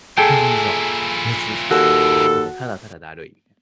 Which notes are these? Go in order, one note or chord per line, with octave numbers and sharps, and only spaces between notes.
A#2 E4 G#4 A4 G5
D#2 F#4 A4